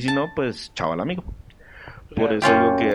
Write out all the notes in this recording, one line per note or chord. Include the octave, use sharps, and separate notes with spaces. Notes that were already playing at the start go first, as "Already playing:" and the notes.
A5
F#2 C#4 F4 G4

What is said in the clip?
si no, pues chaval amigo. Por eso digo que